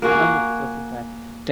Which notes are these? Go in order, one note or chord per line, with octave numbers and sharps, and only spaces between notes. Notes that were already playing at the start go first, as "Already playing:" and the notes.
A#3 F#4 G#4